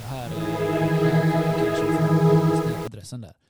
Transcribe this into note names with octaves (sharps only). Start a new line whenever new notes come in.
D#3 E3 E4 G#4